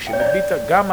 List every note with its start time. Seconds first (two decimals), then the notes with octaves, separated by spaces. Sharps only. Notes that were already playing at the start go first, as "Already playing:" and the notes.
0.07 G5
0.13 C#5
0.20 D5
0.26 C#5